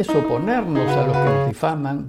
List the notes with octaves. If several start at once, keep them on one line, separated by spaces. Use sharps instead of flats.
D#4
D#4
C#3 D#4 G#4
F#4 B4
F#4 B4
G#4 C#5